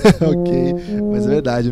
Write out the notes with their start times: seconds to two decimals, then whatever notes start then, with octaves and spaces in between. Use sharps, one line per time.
0.24 F3
0.88 G#3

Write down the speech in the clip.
ok, mas é verdade